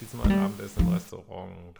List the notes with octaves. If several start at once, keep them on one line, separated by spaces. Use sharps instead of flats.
G#3
G3
F3